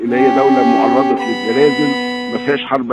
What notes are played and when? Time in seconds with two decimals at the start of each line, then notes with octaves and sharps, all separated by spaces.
0.10 C#4 G4
1.18 B3 B5